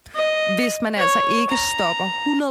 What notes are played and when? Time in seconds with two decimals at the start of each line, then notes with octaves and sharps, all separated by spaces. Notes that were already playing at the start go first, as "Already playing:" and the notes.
0.15 D#5
0.96 C#5
1.50 A#5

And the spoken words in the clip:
hvis man altså ikke stopper